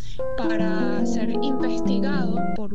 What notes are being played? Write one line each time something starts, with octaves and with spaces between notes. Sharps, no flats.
C5
E4
F#3
B3
A#3
A#3
G#4
E4
G3
F3
F5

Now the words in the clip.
para ser investigado por